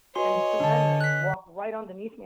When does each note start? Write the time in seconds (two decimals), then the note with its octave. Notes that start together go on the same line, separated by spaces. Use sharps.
0.16 F#4 B4 C#5 D#5 G#5 C6
0.60 D3 D4 A5
1.01 F#6 B6